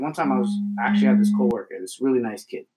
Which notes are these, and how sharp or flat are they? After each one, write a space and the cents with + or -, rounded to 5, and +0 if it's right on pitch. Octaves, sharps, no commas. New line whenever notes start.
G#3 -35
G#3 -5